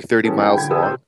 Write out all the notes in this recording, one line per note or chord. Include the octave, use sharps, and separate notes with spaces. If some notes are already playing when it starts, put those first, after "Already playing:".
E3 G3 B3 C#4 G#4 A4
F4 G#4 G5
D3 B5 G#6
G4 A4 B4 C5 D#6 E6
F#4 G4 C5 F#6 G6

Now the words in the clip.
30 miles long.